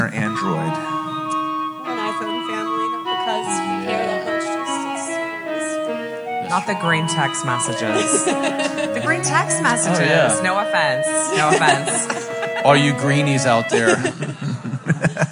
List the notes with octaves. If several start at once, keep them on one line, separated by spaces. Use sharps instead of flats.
E4 D#6
C#6
A#5
G#5
D#4 A#5
C#6
D#4 D#6
C#6
E4 D#6
D#6
C#6
E4 B5
D#6
C#6
F#4 B5
A#5
E4 G#5
G#5
F#4 E5
D#5
E4 D#5
G#5
C#6
C#4 B5
A#5
G#5
E5
E4 E5
D#4 D#5
A#3
F#5
G#5
G#3 A#5
C#6
B5
E4 B5
D#6
E4 C#6
B5
C#5
D#5
D#4 E5
C#5
C#4
E5
D#5
D#4 C#5
C#5
F#4 D#5
F#5
G#5
E5
E4 D#5
D#5
D#4 D#5
C#5
D#5
D#4
F#5
C#4 E5
A#3
E5
B3
C#5
C#4 D#5
C#5
D#5
E5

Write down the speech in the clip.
or Android? We're an iPhone family, not because we care that much, just it's what it is. that's Not the green text messages. the green text messages. Oh, yeah. No offense. No offense. all you greenies out there.